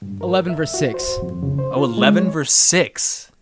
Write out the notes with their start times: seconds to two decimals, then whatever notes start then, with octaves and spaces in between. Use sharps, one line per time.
0.02 G2
0.21 A#4
0.49 E5
0.74 F#4
0.94 C5
1.22 F2
1.43 C#3
1.58 C5
1.77 F4
1.97 G#3
2.19 C#5